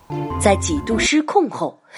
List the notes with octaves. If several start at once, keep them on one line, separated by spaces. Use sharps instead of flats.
D3 D4 F4 A4 A5
F2 C3 C6
D2
A1 A3 B3 E4 F4 F5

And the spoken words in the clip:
在几度失控后，